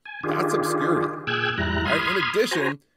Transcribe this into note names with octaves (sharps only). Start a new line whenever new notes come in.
G#5
D#3 D4 F4 G4 G#4
A#2 G#4 G5 E6 F#6 G#6
E2 G#2 G3 E4 A#5 F#6
B5 C6 D#6 F6 G#6
F#4 C5 G#5 A#5